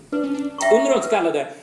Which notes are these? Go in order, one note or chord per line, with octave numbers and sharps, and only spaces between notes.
D4 B4
C#4
D4
E5 G5 A#5 C#6
B4